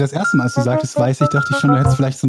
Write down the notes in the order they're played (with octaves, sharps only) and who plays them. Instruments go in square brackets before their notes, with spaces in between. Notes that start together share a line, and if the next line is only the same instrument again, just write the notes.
[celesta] F6
[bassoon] C#4
D#4
D4
[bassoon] D4 [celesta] E6
[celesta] F6
[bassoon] C#4 [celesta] F6
[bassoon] B3 [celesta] E6
[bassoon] A#3